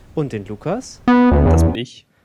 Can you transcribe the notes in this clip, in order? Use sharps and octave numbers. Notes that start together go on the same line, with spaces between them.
B3
D2
E2